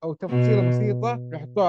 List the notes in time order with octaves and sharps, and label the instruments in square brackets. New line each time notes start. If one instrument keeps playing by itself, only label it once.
[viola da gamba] B2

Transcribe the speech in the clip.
أو تفصيلة بسيطة يحطوها